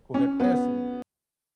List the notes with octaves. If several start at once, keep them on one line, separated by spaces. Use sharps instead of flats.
C#4
B3